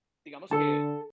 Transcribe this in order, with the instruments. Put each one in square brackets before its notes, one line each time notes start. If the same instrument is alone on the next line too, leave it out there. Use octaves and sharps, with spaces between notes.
[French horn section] D3 [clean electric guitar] A4 A5